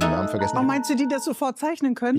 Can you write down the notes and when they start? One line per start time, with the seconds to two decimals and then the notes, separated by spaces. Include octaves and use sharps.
0.01 A3 D#4 G#5 E6 F#6
0.39 A5 A#5 F#6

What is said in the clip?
den Namen vergessen. Oh, meinst du, die das sofort zeichnen können?